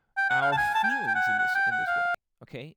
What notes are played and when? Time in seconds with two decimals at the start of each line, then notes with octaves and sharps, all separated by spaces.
0.17 G5
0.30 F#5
0.41 F5
0.52 A5
0.57 G#5
0.75 A5
0.84 G5
0.91 G#5
1.07 G5
1.15 F#5
1.39 F#5
1.55 G5
1.71 F#5
1.87 F5